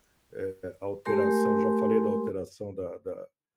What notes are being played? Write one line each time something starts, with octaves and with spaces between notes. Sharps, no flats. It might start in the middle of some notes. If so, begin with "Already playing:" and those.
G#3 A3 G4 A#4 C6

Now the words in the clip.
é, alteração, já falei da alteração da, da,